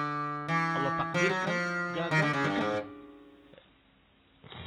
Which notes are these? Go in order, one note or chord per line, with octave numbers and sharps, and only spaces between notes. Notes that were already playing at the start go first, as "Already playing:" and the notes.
Already playing: D3
E3
F3
F#3
F3
D#3
D3
C#3
G2
G#2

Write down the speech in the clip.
Allah takdirkan gagal, ya gagal.